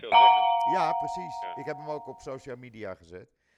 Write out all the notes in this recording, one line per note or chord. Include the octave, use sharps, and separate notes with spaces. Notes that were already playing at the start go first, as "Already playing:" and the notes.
F5 F#5 A#5